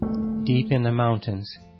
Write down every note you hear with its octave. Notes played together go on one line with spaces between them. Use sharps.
A3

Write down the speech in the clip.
deep in the mountains,